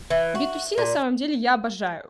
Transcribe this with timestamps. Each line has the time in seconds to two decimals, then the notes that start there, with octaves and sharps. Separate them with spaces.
0.10 E3
0.35 F#4
0.78 A#2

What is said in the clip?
B2C на самом деле я обожаю.